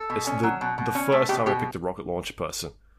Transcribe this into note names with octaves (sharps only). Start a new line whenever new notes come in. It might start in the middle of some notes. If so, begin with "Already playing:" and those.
Already playing: A4
B2
C#4
F#3
B2
B2
C#4
A3
B2 G4
B2 G4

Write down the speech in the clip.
It's the the first time I picked a rocket launcher person.